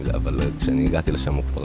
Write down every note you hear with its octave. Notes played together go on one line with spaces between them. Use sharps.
A1 F2
D#3 D4
C4
F4
C2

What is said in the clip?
אבל כשאני הגעתי לשם הוא כבר